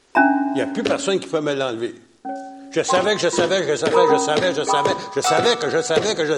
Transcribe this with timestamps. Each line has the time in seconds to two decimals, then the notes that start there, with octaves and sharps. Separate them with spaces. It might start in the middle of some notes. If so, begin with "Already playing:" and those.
0.15 C#4 D4 E5 A#5
2.25 C#4 C#5
2.89 G5 C6
3.33 F4
3.91 A#4 C#5 G#5 A#5 B5 D#6
4.08 C#4 D#6
4.67 G#4 D#5 G5 B5 D6 D#6
5.24 F#5 D6 E6